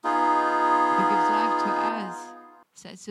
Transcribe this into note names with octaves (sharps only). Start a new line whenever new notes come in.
B3 D#4 F4 G#4